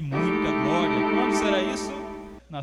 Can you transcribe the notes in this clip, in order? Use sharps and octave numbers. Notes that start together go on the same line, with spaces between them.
G#3 A3 D#4 E4 G4 A4